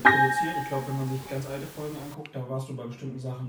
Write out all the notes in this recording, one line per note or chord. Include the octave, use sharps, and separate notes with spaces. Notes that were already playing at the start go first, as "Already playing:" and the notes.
G#5 G6 A#6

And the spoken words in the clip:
produzieren. Ich glaube, wenn man sich ganz alte Folgen anguckt, da warst du bei bestimmten Sachen